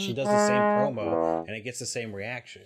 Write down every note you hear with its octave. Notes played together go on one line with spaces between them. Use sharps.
G#3
E2